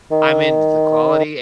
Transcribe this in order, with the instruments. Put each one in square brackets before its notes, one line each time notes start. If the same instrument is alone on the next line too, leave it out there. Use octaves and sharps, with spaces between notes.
[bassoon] D#3